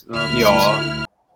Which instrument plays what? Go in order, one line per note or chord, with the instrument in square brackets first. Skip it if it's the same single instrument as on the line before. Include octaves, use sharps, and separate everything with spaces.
[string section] D2 E4 F6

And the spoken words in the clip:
Myslím, jo. Si,